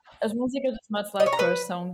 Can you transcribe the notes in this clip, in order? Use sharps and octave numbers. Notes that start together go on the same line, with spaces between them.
D#5
C#5
A#5
B4